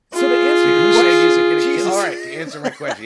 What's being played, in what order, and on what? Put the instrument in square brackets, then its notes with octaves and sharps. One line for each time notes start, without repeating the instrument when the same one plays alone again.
[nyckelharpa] F4 G#4